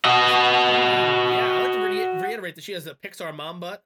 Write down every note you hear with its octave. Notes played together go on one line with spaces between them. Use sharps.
F#4 D#5